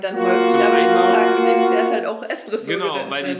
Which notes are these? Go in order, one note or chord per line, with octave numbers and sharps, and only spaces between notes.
A#3 F4 F#4